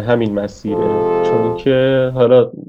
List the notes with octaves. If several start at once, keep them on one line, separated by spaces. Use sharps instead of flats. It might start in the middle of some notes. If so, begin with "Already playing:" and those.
C3 F3 G#3 F4 A4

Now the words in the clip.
همین مسیره. چون که حالا